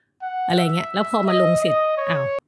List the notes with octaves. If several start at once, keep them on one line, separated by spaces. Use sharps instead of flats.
F#5
E5
D#5
D#5
C#5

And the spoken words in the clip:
อะไรเงี้ย แล้วพอมาลงเสร็จอ้าว